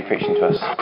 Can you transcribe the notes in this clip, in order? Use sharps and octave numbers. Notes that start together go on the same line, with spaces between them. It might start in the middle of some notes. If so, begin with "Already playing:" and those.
G#4